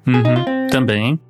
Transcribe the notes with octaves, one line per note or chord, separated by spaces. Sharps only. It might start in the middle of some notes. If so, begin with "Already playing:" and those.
G#4
D#4
F4
C4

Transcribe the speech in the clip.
Uhum. Também.